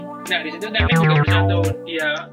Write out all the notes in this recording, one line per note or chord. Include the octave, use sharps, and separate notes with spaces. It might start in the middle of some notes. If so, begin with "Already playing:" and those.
E2
E3
D#3
D3
G2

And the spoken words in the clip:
Nah di situ teknik juga bersatu. Dia